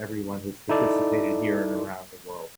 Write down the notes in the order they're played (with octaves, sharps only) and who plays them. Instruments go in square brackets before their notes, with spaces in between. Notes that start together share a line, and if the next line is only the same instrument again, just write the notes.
[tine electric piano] D#4 E4 A4 D5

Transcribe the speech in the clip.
everyone who's participated here and around the world